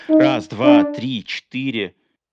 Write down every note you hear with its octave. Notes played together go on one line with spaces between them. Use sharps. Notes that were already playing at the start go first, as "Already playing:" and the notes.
D#4
D4